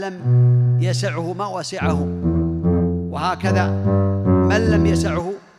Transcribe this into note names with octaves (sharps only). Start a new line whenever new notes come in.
B2
F2
E2
F2
G2
G2
F#2
E2